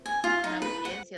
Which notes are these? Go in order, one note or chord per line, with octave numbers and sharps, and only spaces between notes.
G#5
F4
D#4
B4
F#5